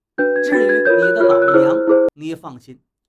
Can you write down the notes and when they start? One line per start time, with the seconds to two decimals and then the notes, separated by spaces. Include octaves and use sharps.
0.18 D4 F#4 B4 G6
0.36 G#6
0.52 D4 F#4 B4 A6
0.69 G#6
0.85 F4 A#4 C#5 G6
1.02 F#6
1.20 F4 A#4 C#5 F6
1.31 E6
1.42 F#6
1.48 E6
1.54 E4 G#4 C5 F6
1.87 E4 G#4 C5